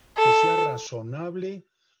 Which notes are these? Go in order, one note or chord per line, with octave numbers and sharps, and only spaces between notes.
A4